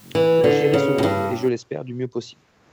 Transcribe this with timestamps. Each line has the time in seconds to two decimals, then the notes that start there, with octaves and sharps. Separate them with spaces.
0.15 E3
0.44 D3
0.73 C#3
0.98 A2
1.03 G2